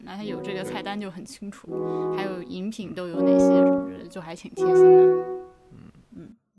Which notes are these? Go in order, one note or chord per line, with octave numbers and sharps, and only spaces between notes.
D#3 F#3 B3
E3 G#3 B3 D#4 F#4
F#3 A#3 C#4
E3 B3 F#4